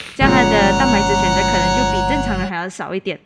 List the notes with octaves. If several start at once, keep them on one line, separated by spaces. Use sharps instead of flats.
G1 A#2 C#3 F3 G#3 C#5 F#5 A#5